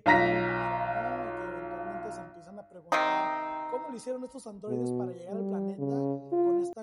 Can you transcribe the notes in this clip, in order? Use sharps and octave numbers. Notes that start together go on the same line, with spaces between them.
B1 F4 A#5 A#6 B6
C3 D#3 C4 D#4
B2
G3
C#3
F4